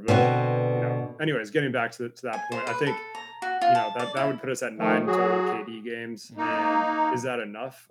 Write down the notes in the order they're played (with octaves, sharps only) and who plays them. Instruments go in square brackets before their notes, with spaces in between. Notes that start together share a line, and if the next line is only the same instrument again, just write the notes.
[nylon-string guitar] B2 D3 C4 F#4
[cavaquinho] G#5
C5
B4
A4
A#5
F#4
F4
A5
D5
E4
[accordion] D#3 F3 A3
F#3 F#4 G#4
A#3 D#4